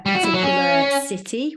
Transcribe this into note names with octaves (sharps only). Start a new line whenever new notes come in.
G3
F#4
E4
F#3
C#4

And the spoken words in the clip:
particular city,